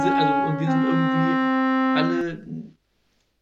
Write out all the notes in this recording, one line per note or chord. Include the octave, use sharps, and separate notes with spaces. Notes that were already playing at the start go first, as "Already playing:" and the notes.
Already playing: C#4
C4